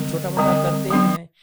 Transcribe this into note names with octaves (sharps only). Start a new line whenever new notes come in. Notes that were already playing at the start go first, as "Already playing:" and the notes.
Already playing: D3 G3 C4
D3 G3 C4
F#3 B3 D4